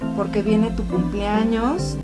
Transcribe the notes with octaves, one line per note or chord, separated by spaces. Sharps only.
E3 A3 C4 F5
F3 C4 E5
E3 B3 D4
G3 C4 A4
D3 G3 C4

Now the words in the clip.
porque viene tu cumpleaños.